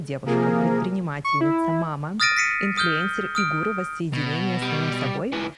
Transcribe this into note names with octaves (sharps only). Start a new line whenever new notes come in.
C3 F3 A#3 G#4 A#4
C#6
E4
D#6 F6 A6 A#6 D7 D#7
A#6 B6 C#7 D#7
D#6 F6 G6 G7
D#6 F6 D7
B2
G3
C#2 E3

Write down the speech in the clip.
девушка, предпринимательница, мама, инфлюенсер и гуру воссоединения с самим собой